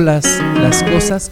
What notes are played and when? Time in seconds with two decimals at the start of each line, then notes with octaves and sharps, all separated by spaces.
0.24 F#3 C#4
0.40 D#3
0.55 F2 D#4
0.71 F2 F#4
0.87 G#3 G#4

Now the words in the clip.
las, las cosas